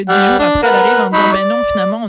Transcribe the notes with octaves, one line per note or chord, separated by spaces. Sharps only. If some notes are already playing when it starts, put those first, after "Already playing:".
G3 F#5
D4
A#4 B4 F#5
F#3 D#4 B5
D5